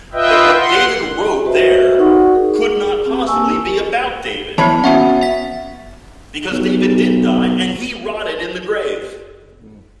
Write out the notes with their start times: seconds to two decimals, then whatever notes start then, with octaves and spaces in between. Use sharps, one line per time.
0.13 F4 B4 D#5 E5 G5
0.58 F#5 C6
1.46 F#4 G4 B4 C5 D#5 E5
1.98 D#4 F#4 A#4 D5 F#5 C#6
2.35 G#4
3.06 C4 G4
3.27 A#3 G#5 A5 C#6 E6
3.42 G4 A#4
4.58 E3 B3 C#5 A5 B5
4.84 B3 C#4 F#4 E5 F#5
5.22 E5 B6
6.52 B1